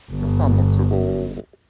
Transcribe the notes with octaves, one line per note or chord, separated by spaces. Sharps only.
G1